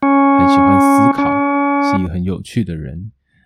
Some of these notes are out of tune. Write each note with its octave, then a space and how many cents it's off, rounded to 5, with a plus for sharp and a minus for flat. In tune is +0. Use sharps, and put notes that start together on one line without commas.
C#4 +0
C#4 +35